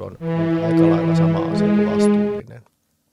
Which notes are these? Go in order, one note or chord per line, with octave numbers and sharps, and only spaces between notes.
E3
G#3